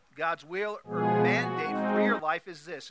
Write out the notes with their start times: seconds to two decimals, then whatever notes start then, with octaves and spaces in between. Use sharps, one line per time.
0.87 B2 F3 G#3 B3 G#4
1.27 F#4
1.63 G#3 C4 D#4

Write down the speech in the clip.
God's will or mandate for your life is this.